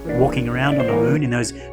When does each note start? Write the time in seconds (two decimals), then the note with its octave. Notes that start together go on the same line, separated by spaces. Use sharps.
0.05 E3 A#3 D4
0.64 E5
0.72 D5
0.80 C5
0.88 E3 A#3 D4 A#4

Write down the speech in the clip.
walking around on the moon in those